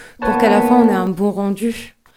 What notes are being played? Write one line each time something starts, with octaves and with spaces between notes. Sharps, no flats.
A#2 D#3 A#3 B3 B4 C#5 A5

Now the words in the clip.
pour qu'à la fin on ait un bon rendu?